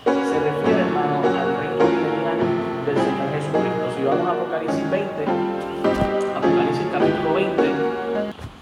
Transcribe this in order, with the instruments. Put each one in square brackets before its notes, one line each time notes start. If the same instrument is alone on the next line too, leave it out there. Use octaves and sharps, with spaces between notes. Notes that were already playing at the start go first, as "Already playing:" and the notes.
[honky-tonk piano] A#3 C#4 F#4 B4
A#2 F#3 A3 C#4
F#3 A#3 C#4 F#4
E3 A3 C#4 F4 A#4
C3 F3 A3
G3 C4 E4 G#4
F#3 A#3 D#4 G#4
F3 A#3 D4 F#4
D#3 G#3 C#4
G3 C4 F4 A4
B2 G3 C4 D#4 G4
F3 A3 C#4 F4 G#4
G#3 B3 E4 G4
A#3 C#4 F#4
G#3